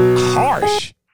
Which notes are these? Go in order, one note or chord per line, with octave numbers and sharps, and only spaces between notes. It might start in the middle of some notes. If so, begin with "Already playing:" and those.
Already playing: B2 F#3
G#4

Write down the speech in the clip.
harsh,